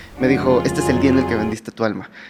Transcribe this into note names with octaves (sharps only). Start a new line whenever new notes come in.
F2 C#3 F3 G#3 D4 F#4
F4 G#4
F2 D3 F#3 F4 G#4
F4 G#4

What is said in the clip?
me dijo, este es el día en el que vendiste tu alma.